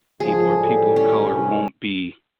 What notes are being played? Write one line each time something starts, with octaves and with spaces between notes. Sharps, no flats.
F#1 G#2 F3 G#4
A2 G3 A4
C#4
C2 G2